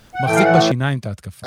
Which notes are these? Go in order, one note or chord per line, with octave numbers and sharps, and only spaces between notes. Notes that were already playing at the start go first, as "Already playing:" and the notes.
F#5
A2 E3 A3 G5
F5
F#5